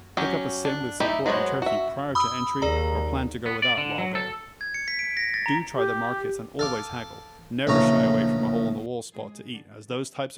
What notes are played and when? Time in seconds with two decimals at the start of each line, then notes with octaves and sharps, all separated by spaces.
0.17 F#3 C#4 G4
0.65 D4
1.00 G3 A3 D#4 E4 G4
1.26 F#3 G#3 B3 C5 C#5
1.62 F#4 E5
2.15 B5 D#6 E6
2.62 D#2 G#4 D5 A#5
3.46 B3
3.62 D5
3.77 D3
3.98 F#3
4.15 A4
4.61 G#6
4.74 C#7
4.88 B6
4.99 D7
5.17 A#6
5.34 A6
5.46 A#5
5.74 G4
6.59 A4 F5 D6
7.67 A#1 E2 C#3 A3 A#5 C#6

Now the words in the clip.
Pick up a SIM with support in Turkey prior to entry or plan to go without while there. Do try the markets and always haggle. Never shy away from a hole in the wall spot to eat, as those types